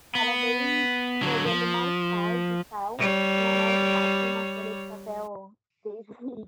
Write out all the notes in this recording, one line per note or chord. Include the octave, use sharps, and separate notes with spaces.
B3
D3 F#3
F3
G3 C#5